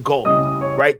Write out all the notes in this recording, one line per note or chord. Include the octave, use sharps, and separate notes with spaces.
C#3 G3 C#4 E4 D#5 D#6
C#5 C#6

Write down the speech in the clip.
gold, right?